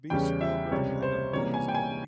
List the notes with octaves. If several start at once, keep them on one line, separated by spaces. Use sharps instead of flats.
E2 C#3 G3 C#4 G5
E5
C#2 C3 G3 C#5
C5
C#2 C3 E3 G3 A#3 C#5
G#5
G5
G#5